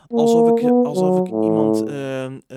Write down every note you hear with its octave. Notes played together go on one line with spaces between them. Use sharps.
A#3
B3
F#3
A2